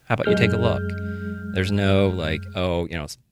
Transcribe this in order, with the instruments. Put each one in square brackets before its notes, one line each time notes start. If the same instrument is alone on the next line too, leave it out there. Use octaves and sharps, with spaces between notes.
[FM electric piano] F#2 G#3 F6 G6